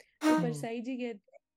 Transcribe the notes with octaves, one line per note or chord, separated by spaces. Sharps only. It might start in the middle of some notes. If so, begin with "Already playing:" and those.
D#4